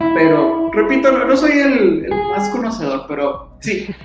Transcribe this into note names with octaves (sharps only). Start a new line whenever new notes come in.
E4
G#4